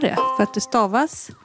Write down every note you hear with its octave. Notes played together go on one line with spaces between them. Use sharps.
C4